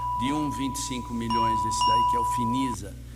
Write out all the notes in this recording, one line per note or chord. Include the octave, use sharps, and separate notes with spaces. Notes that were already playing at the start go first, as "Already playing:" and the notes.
Already playing: B5
B5
B5